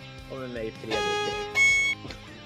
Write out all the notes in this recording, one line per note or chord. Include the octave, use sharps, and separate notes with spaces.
G#4
C#6